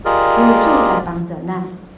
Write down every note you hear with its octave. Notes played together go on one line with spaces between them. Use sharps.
F4 G4 G#4 A#4 D5 D#5